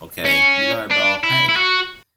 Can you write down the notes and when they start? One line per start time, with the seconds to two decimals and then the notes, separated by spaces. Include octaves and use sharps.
0.25 C#4
0.91 D4
1.23 E4
1.49 E4
1.56 F#4